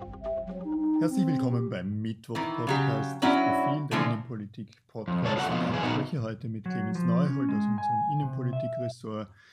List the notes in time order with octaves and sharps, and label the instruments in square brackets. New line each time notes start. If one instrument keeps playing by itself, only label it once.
[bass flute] E5
F#3
D#4
D#4
C4
G4
[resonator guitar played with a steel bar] D#3 E3
C#3 F#3 G4
F#3 C#4 D4 E4 F#4
D3 E3 F3 A3
[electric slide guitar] F2
C#3 G#3 C#5 A5
F#2 F4 A4 F#5
F2 B2 F4
G2 E3 G#4
A#2 A#3 B3 D#4 F#4
F#3
F3
C#4
G#3
G#5
C3
E5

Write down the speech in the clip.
Herzlich willkommen beim Mittwoch-Podcast des Profil der Innenpolitik-Podcast. Ich spreche heute mit Clemens Neuhold aus unserem Innenpolitik-Ressort.